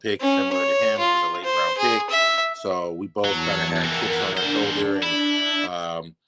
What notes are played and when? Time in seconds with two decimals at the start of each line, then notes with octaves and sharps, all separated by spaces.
0.20 C#4
0.52 C#5
0.99 F4
1.44 C5
1.78 G#4
2.10 E5
3.24 E2 F#3 A5 C#7
3.85 F2 E3 A#4 F#5
4.37 E2 D4 C5
5.03 E4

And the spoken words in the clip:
pick, similar to him. He was a late round pick. So we both kind of had chips on our shoulder and um,